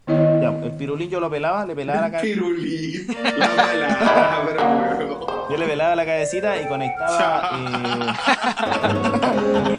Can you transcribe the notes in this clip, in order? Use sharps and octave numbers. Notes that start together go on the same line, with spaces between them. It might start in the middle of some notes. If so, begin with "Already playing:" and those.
D#3 B3 E4 C#5 D#5
A#3 D5
D#3 E3 E4
D3 F#3 A#3
C5
D5
C5
A4
G5
F#5
F6
E6
E4 A4 C#5 D#5
E2 G#2 F#3 A3 B3
C#3 B3 C#4 C#5
G3 G#3 C4 C#4 G#4 D#5
E2 D3 F#3 G#3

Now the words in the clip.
Ya, el pirulín yo lo pelaba, le pelaba la cabeza. Pirulí, la palabra, weón. Yo le pelaba la cabecita y conectaba eh,